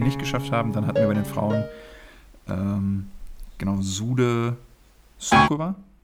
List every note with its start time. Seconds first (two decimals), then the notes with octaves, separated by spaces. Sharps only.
0.02 C#3
0.95 B4 C#5
1.15 G3
1.50 A#4 D#5
5.32 D2 G5 G#5 C#6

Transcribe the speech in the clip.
nicht geschafft haben. Dann hatten wir bei den Frauen ähm, genau Sude Slukova.